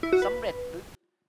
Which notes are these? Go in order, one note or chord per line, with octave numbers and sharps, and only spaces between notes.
E4
F#4
B4